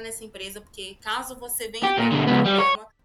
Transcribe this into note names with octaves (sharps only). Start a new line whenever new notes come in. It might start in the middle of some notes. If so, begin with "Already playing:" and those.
G4
A#2
B2 D3
C#2 B3
G3
C#5